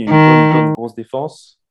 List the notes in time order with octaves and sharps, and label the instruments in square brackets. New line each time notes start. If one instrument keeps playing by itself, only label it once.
[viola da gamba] D#3